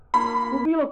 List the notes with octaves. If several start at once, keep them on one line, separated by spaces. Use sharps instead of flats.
A#3 B5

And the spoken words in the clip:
u bilo